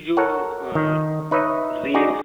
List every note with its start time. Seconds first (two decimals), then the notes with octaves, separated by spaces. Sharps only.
0.17 A4 A#4 C#5 F#5
0.75 D#3
1.31 D#4 B4 C#5 D#5 E5
1.94 D#4 F#4 G#4 D5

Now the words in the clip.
जो रेस